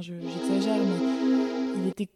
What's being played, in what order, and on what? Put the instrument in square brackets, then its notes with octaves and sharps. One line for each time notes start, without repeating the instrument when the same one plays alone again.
[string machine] C4 E4 G#4 A#4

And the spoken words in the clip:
j'exagère, mais il était